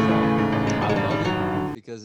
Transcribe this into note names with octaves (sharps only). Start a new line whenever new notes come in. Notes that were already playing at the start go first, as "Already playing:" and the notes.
Already playing: D#2 A2 C#3 A3
E3
C#3
G#2
A1
G#2 G#3
A1 G3
G#3
G2 G3
D#3 G3
D#3 F#3
G2
D3